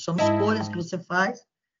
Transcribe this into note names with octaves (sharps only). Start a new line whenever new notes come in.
G#2 E4 D#5 A5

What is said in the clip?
São escolhas que você faz